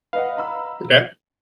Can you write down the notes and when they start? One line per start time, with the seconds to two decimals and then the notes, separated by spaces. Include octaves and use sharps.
0.13 B4 D#5 F5 F#5
0.37 A#5 B5 E6